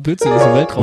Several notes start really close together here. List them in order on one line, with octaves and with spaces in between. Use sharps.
A#4 G#4 D5 F4 C#5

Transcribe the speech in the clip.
Blödsinn ist im Weltraum.